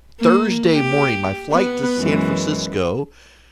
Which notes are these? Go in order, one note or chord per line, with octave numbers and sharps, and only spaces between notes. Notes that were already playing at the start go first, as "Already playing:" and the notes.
A#3
G4
B3
F#2 E3 G#3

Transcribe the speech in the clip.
Thursday morning. My flight to San Francisco